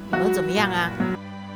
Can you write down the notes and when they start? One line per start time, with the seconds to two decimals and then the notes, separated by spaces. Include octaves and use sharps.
0.13 F#3 F#4
0.56 A#2
1.00 F#3